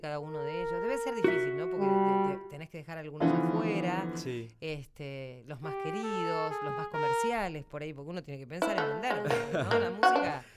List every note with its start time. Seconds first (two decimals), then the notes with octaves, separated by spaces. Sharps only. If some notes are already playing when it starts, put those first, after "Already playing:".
0.18 A#4
1.24 F#4 E5
1.79 G3
3.20 D3 E3 F3 B3 D#4 F4
5.65 G4
6.04 A4
6.50 G#4
6.94 A#4
8.62 E4
8.78 A3
9.10 G#3
9.30 A#3
9.71 A#3
10.03 F#4
10.16 D4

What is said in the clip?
cada uno de ellos. Debe ser difícil, ¿no? Porque de- de- tenés que dejar algunos afuera, Sí. este, los más queridos, los más comerciales, por ahí, porque uno tiene que pensar en vender después, ¿no? La música...